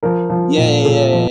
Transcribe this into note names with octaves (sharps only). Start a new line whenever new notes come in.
F3 A#4
F3
A#2
A#2 A4
F3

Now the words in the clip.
Yeah, yeah, yeah, yeah,